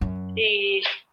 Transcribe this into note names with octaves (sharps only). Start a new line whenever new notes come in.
F#2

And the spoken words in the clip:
y